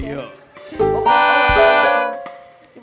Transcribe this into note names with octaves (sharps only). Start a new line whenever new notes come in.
G4 A4
D4 B4 G5 A#5
G#4 C5 E5
C5 C#5 F5